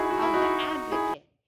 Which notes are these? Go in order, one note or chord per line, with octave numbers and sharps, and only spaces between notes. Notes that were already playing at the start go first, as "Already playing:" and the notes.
Already playing: D#4 E4 F#4 G#4
F#4
E4
D#4 F#4
E4 G#4